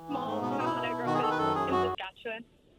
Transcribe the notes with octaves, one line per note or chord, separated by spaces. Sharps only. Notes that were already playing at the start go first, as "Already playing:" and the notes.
Already playing: E3
G#2 B3
G#2 A3
B2 B3
C#4
B2 D#4
E4
B2
B2
D#3 F#4
G#4
D#3 A4
B4
F#2 A4
F#2 G#4
F#4